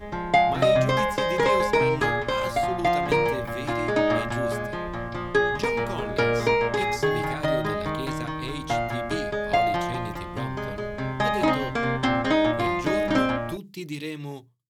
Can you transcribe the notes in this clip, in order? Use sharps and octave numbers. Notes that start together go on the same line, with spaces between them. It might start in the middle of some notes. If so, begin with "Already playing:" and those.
Already playing: G#3
F3
G#3 F5
C3
D#5
C3
C5
G#3
G#3 C5
G#3 A#4
C5
G#3
A#4
C3
A#2 G#4
A#2
C5
A#2
F5
F3
F3 F5
A#2
A#4
A#2
A#2
A#2 F4
G#3
D#4
A#2
A#2
G#3
F3
A#2
F3
A#2 G#4
G#3
A#4
A#2
G#3
A#2 A#4
G#3
A#4
A#2
G#4
A#2
D#3 G#4
D#3
D#3 D#5
G#3
D#3
D#3
D#3
D#3
A#2 F5
A#2
G#3
G#3
F3 F5
F3
F3
F3
C3
G#3
G#3
C3
G#3 D#5
C3 D#4
C4
C3
A#3
C3
A#2 C4
G#3 C4
D#4
A#2
F4
F3
G#3 D#4
A#2 D#4
C4
A#2